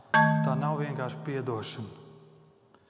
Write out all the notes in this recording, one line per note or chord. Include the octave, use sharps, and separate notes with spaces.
D#3 A3 A5 C#6 G#6